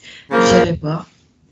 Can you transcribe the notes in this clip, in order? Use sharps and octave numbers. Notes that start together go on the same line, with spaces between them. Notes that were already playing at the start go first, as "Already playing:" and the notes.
C#3 F3 A#3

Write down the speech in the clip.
j'irai voir.